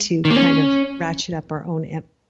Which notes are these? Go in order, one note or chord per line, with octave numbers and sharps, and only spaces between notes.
D#3
A#3
C#4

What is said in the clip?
to kind of ratchet up our own em-